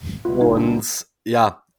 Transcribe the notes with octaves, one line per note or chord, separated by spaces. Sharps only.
C#2 B2 G3 B3 E4 F4
D#4
D4